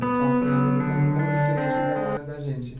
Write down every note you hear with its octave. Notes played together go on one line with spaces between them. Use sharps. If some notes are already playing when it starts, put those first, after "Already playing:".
B3
F#3
D3
D4
C4
G#3